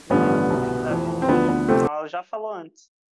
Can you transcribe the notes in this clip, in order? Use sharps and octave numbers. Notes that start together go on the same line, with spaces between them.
A1 G2 D3 F3 B3
C2 B2
F1 F2 E3
C4
D2 D3 F3 B3
B3
C3 F3 A3 C4